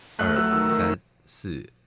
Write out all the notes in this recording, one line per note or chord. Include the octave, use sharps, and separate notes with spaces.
A3 F#6
F#3 E6
D#3 E6
D#3